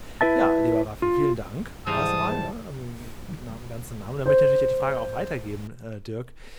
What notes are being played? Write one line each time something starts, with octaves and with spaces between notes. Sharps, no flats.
E4 B4 E5 A5
F4
G#2 C3 E3 G3 G#3 F5 A5 D#6
C5